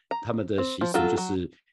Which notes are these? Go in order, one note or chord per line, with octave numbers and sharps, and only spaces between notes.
A#5
C4
F3
F#3 F4 A4
F#3